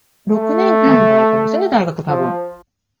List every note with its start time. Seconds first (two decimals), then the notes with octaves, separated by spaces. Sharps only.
0.35 A3
2.09 F3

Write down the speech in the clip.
6年間ぐらい行くんですよね、大学多分。